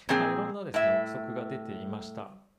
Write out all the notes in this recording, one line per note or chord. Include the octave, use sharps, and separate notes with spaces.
A#2 F3 C4 G#4
A2 E5